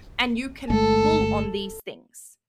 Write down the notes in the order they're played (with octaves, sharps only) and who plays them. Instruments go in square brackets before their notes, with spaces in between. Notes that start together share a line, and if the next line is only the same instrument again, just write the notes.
[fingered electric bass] G1 G#3 A3 [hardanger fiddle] A4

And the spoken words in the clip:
and you can pull on these things.